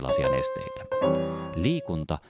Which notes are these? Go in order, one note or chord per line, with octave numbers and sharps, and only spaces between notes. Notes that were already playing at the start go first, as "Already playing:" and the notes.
C#5
C5
C5
F2 E3 G3 C#5